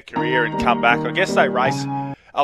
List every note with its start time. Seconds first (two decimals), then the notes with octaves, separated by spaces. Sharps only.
0.16 D#3 A#5
0.53 G3
0.58 A#3
0.90 D#3
1.28 G3 A#3
1.65 C#3 G#5